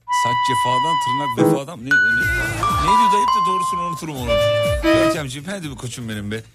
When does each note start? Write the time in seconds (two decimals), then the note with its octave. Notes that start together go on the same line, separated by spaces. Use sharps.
0.09 B5
1.37 D#3 E3 G#3
1.91 F#6
2.63 D6
2.88 B5
3.28 C6
4.27 D5
4.83 E4 D#5